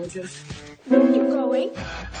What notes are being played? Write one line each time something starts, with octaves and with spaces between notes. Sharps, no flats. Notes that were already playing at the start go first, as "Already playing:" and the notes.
B3 C4 E4 C5 C#5